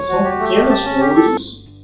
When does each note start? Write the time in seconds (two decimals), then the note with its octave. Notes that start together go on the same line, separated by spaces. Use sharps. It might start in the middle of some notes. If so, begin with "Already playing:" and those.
Already playing: C#5
0.09 F#4
0.24 G4
0.40 A3
0.54 G4
0.70 A5
0.85 C#4
1.00 G4
1.16 A4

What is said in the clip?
São pequenas coisas,